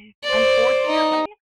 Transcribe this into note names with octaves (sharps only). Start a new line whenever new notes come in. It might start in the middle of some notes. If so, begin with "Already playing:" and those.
C5 D5
D#4